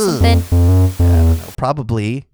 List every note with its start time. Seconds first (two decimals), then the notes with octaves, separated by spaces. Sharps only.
0.21 F2
0.52 F2
0.69 F#2
0.99 F2
1.15 E2